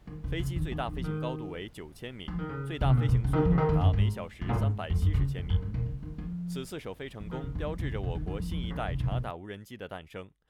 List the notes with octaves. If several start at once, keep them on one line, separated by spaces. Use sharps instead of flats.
D#3
C#3
C#3
D#3
D#3
D#3
F3
D#3
F3
D#3
C#3
C#3
B2
A#2
B2
C#3
D#3
F3
C#3
D#3
D#3
F#2
G#2
G#2
A#2
G#2
F2
F#2
C#3
F2
F#2
G#2
A#2
C#3
D#3
F3
F3
D#3
C#3
D#3
F3
C#3
A#2
B2
D#3
D#3
F3
F3
F3
C#3
D#3
C#3
B2
B2